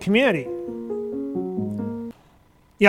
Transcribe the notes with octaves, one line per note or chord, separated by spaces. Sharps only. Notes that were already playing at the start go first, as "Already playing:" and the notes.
B4
F4
A#3
G#4
C#4
F#3
G#2
A#3